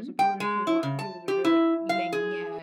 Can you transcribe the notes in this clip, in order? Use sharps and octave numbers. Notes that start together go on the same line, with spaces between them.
G5
G#3
E4
C#3
A5
G4
E4
F5
G#4